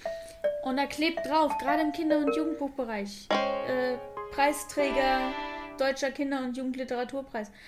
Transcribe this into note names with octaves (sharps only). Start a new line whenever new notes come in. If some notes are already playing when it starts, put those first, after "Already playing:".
E5
D5
E5
A5
F5
D5
A#4
G#3 C#4 C5 C#5 G5
G#4 C6
D4 E4 G4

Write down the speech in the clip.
und da klebt drauf, gerade im Kinder- und Jugendbuchbereich, äh, Preisträger Deutscher Kinder- und Jugendliteraturpreis.